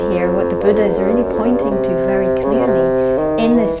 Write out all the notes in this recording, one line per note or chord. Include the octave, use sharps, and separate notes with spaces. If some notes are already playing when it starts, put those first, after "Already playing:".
Already playing: F2
G2
F2
E2
F#2
G2
F#2
F2
F#2
G2
C#3
C3
C#3
C3
B2
C3
D#3
E3